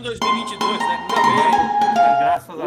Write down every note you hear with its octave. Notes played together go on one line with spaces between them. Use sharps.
C6
C6
A#5
C6
A#5
C6
A#5
G#5
G#5
F5